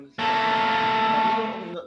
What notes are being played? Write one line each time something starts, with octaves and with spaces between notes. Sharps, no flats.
A3 A#3